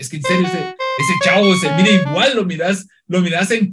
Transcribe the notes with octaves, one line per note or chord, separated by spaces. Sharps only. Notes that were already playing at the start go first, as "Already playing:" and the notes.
C5
F#4
C5
C6
C#5
C#6
C#4
C#5
D4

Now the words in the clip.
Es que en serio, ese, ese chavo se mira igual, lo miras, lo miras en